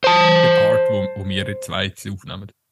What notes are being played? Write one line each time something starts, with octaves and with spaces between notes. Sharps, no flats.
C5 A5